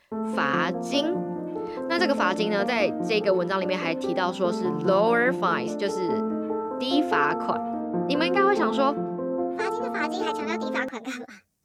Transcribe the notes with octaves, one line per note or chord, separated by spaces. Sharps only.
A3
C4
F3
A#3
D4
F3
D#4
A4
C4
A3
D4
F3
A#3
D#4
F3
A4
G3
D4
C4
G4
G3
A3
D3
F3
D4
F3
A3
D4
A4
A3
D#4
A4
C4
F4
A4
A#3
A#3
D#4
F3
C4
G4
A3
F4
F3
C4
F4
A4
A#3
D#4
A4
A3
C4